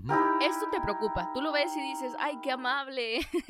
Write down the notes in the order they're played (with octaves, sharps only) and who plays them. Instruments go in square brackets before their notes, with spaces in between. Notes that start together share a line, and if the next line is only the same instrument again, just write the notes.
[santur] D#4 E4 G4 A#4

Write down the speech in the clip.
esto te preocupa. Tú lo ves y dices, ay, qué amable.